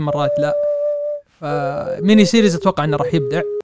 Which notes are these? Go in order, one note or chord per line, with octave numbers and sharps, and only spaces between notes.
D5
B4
C5
D5
C5
G#4
C5
B4
G#4
G4
G#4
B4
G#4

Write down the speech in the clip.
مرات لا. ف mini series أتوقع إنه راح يبدع.